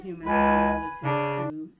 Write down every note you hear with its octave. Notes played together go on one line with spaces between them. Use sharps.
C#2 B4 G#5
C#3 D4